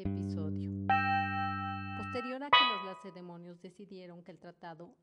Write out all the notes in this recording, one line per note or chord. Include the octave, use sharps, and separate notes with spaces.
G2
G5 E6 A#6 E7
B5 C#6 D#6